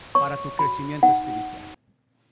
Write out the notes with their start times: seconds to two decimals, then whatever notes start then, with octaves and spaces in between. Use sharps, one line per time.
0.15 C#5 C#6
0.59 F#4 B5
1.03 D#4 F#5